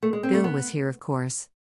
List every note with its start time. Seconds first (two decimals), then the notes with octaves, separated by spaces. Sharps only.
0.03 A3
0.13 G#3
0.23 C4
0.34 A3
0.44 B3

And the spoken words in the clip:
Bill was here, of course.